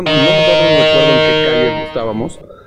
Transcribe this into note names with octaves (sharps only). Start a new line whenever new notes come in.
A#4 D#5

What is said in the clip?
No, no recuerdo en qué calle estábamos.